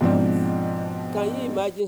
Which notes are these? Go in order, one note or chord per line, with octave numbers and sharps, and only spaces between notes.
G#2 B2 F3 C4 D4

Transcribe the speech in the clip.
that. Can you imagine